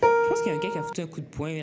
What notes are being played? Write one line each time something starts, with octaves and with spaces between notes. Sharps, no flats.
A#4